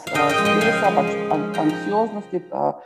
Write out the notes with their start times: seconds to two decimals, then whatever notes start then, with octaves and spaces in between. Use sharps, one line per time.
0.07 F5
0.14 C#3 D#5 G5
0.29 D#5 G5
0.38 F3 G#3
0.45 D#5 G5
0.61 C#3 F5 G#5
0.84 F3 G#3
1.07 F3
1.30 G#3 C#4
1.54 F3 G5 A#5
1.69 A#5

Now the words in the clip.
stresa, pač anksioznosti,